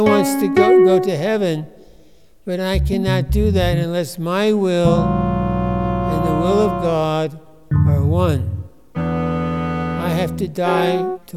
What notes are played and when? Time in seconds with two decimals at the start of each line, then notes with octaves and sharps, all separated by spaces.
0.06 C#4
0.57 F#4
2.74 C#2
2.93 A#3
3.07 C3
3.29 C2
3.44 F2
3.60 G#1
3.71 D3
4.85 B1 G#2 D#3 F#3 G#3 F4
7.71 F2 G#2 D3
8.96 E2 D3 B3
10.66 G#3 C#4 F#4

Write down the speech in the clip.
want to go, go to heaven, but I cannot do that unless my will and the will of God are one. I have to die to